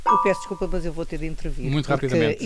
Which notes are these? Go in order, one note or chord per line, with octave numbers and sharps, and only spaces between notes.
C5 A#5 B5 D6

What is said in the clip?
Eu peço desculpa, mas eu vou ter de intervir. Muito rapidamente.